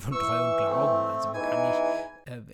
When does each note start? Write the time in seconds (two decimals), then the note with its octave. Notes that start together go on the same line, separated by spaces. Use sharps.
0.12 E3 C#6 E6
0.68 A3 C4
1.34 E2 E3 D#4 G#5